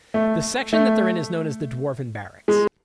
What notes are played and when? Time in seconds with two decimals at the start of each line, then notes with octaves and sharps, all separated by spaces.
0.14 A3
0.73 A3
2.48 G#3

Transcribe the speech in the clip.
The section that they're in is known as the Dwarven Barracks.